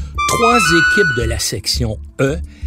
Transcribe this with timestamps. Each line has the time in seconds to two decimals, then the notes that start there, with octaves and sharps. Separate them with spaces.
0.18 D6
0.30 C6
0.42 D#6
0.54 E6
0.65 F#6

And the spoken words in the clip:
trois équipes de la section E,